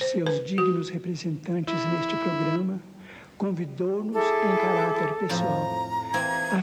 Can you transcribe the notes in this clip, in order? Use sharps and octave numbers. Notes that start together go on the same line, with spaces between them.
C5
B4
F#4
E4
E4 G#4 A4 D6
F2 A2 F3 A#5
E3 A#3 C4 G#6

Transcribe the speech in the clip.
seus dignos representantes neste programa, convidou-nos em caráter pessoal, a